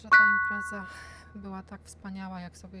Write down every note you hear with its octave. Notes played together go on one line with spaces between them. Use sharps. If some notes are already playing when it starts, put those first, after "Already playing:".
C#6 F#6 B6